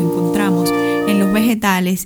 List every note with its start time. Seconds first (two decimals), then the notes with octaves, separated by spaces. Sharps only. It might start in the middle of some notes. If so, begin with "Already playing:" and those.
Already playing: A#2 F3 A#3 D4
0.62 D5
1.01 D#5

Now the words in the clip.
encontramos en los vegetales